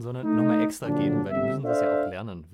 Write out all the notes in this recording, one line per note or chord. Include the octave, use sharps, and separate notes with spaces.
A3 D#4
A#2 D3 F3 F#3 D4
G1 C3 E5
D4 A4 C5 D5 E5 F5